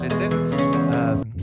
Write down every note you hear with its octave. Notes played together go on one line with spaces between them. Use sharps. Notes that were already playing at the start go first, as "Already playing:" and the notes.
Already playing: E2
B2 G#3
E3
C#3
C#4
E2
E2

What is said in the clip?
l'était, euh,